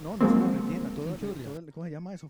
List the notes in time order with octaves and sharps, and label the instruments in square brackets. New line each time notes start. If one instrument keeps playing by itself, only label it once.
[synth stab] F3 F#3 G#3 A#3 C4